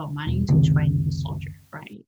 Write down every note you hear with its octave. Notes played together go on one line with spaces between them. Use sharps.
E1
F#1 C#2 C3 D#3